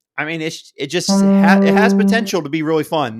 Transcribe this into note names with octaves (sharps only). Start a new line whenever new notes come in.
G3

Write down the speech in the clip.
I mean it's it just ha- it has potential to be really fun.